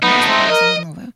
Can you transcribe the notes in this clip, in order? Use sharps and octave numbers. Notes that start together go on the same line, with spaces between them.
A3 B3 D#4
C4
A#4 D#5